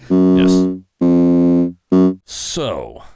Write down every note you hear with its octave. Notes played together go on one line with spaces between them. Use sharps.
F#2
F2
F#2